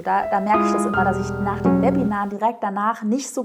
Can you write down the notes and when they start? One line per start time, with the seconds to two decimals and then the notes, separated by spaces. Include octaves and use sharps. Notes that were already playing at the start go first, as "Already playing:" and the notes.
0.22 E5
0.54 G#3 E4 F4 D#6
0.93 E1 G3 F6
1.65 F#3 C#4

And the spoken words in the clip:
Da, da merke ich das immer, dass ich nach den Webinaren direkt danach nicht so